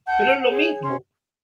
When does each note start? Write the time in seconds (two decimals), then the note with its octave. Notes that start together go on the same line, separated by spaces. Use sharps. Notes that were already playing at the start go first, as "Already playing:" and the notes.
0.07 F#5 A5 G6
0.49 G#4 C#5
0.82 C#4 C6